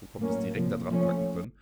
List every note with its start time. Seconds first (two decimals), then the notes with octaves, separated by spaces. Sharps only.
0.18 A2 F#3 A#3 C#4
0.53 C2 A#2 F3
0.90 F3 A3 C#4